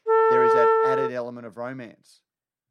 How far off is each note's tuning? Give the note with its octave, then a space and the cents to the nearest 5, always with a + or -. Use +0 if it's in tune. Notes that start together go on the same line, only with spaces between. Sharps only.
A4 +25